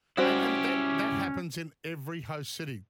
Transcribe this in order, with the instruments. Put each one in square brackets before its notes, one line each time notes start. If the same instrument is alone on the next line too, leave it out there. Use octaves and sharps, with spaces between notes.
[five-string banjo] G3 F#4 C5 [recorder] C#4 [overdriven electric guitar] E4 G4